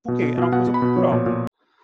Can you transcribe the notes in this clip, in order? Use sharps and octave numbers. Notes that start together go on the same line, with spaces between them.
B2
B2
B2 F5
B2 F#5
B2
B5
B2
F3 C#5
A#2
A#2